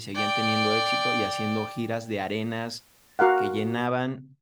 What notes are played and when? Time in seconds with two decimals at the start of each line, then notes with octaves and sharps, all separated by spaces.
0.15 D5 G5
3.19 F#4 A#4 F5 F#5